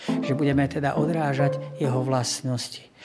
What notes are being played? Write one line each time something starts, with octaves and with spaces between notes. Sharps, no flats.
E3 A3 C4 E4
D5
E2
E3 A3 C4 E4
D3 C5
A3 D4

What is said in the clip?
Že budeme teda odrážať jeho vlastnosti.